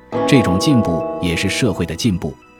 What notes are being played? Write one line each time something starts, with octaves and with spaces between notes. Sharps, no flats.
D#2 E3 C#4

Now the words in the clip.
这种进步也是社会的进步，